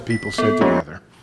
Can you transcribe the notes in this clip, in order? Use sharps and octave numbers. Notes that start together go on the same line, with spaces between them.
B6
B3 A4
F3 G#3 A#3 C#4 F4 G4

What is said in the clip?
people said together.